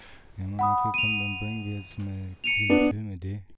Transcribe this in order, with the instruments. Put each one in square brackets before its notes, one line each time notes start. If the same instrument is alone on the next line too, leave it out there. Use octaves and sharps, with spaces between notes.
[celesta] F#5 B5 D#6
D#7 F7
C#7 D#7 F7
[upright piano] B3 D4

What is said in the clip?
Ja, Mann, okay, komm, dann bringen wir jetzt eine coole Filmidee.